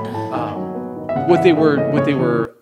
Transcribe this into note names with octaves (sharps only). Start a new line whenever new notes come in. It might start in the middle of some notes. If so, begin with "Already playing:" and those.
Already playing: A2 F#3 A3 B5
A2 A5
D#3 G#5
F#3
B3
D#3
E5
C#3 F#5
F#5
E3 E5
A3 E5
C#3 D#5
C#3 C#5
E3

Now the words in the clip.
Um, what they were, what they were,